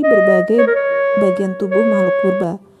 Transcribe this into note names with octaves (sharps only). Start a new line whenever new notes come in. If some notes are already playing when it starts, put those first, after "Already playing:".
D#5
C#5
A#4
C#5
C#5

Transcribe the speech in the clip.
berbagai bagian tubuh makhluk purba.